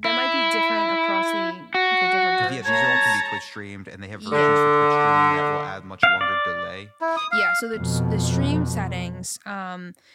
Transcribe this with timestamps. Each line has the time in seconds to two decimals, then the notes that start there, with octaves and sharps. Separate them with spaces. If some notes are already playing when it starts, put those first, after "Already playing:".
0.05 E4
1.75 F#4
2.65 C#5 A5 A#5 G#6
4.32 D3
6.03 F5
6.21 D5
7.01 E4
7.17 D#6
7.31 F5
7.78 F2 B2